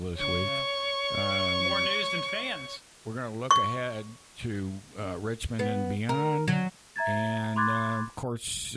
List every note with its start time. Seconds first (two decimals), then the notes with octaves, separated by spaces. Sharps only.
0.17 C#5 C#6
3.51 C#6
5.59 B3
6.09 A#4
6.48 F#3
6.96 E5 A#5 G#6 A6
7.56 B5 C6 D6 F#6 G#6 A6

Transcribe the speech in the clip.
this week. Yeah. Um, More news than fans. We're going to look ahead to uh, Richmond and beyond, and uh, of course